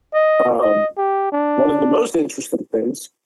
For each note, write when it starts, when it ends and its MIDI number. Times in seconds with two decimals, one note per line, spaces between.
0.14 0.47 75
0.61 0.87 75
0.98 1.28 67
1.32 2.05 62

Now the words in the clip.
Um, one of the most interesting things